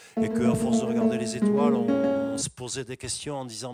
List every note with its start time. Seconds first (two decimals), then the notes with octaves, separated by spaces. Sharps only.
0.17 A3
0.31 A#3
0.45 A3
0.58 A#3
0.73 A3
0.86 A#3
1.01 A3
1.42 G#3
1.57 A#3
1.88 C#4
2.04 C#4